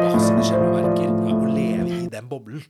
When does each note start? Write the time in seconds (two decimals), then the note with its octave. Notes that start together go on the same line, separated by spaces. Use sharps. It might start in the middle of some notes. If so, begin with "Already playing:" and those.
Already playing: F3 D#5
0.14 A2
0.22 D5
0.38 A2
0.53 C5
0.61 F3
0.84 F3 D5
1.08 A2
1.31 A2
1.55 F3
1.78 F3